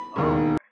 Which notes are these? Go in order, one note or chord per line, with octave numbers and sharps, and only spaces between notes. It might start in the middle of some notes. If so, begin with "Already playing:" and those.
Already playing: B5
E1 D#2 D#3